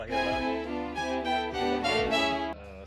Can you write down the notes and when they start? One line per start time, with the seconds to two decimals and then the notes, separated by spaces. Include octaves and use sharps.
0.10 C4 E4 G#4 G#5
0.39 C4 E4 A4
0.68 B3 D4 F4
0.97 C4 E4 G4 G#5
1.26 B3 E4 A4 G5
1.54 B3 D4 G4 F#5
1.83 A3 D4 F#4 A4 F5
2.12 C#4 E4 G#4 E5